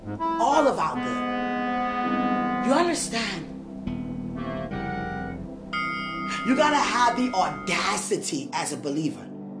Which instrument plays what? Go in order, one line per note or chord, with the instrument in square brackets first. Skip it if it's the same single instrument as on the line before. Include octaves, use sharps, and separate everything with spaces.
[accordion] G#2
E4
A#4
[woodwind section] G#2 G#3 B3
[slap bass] D#1 B3
[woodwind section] C3 A3 A#3
[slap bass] F1 C#3 G3 [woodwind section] G4 A#4 F#5
[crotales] D#6 F6 C7 C#7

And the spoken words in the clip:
all of our good. You understand? You got to have the audacity as a believer.